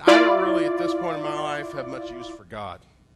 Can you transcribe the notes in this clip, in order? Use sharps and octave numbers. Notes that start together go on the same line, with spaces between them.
E4 F4 D5